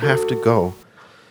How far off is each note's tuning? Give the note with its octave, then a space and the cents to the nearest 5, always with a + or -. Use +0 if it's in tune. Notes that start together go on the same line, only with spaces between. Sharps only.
F#4 +0 A4 +30